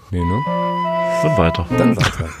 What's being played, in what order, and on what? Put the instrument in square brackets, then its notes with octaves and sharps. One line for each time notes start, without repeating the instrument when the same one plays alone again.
[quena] B5
[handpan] F3 [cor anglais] D5
[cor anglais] E5
[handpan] B2 C4 A4 [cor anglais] D#4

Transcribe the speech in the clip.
Nee, ne? Dann weiter. Dann weiter.